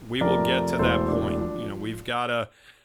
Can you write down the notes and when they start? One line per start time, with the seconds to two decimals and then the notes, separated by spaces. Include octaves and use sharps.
0.21 F2 C3 F3 A3 A#4 D5
0.79 E1 E2 E3 A3 A4 C5
1.08 D4
1.40 F3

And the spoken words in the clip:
We will get to that point. You know, we've got to